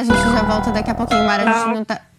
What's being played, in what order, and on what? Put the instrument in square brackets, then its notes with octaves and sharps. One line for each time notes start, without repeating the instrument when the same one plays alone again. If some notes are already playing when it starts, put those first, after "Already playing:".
[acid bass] D#1 [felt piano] C2 [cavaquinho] B4 F5
[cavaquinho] E5 F5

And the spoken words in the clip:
A gente já volta daqui a pouquinho. Mara, a gente não está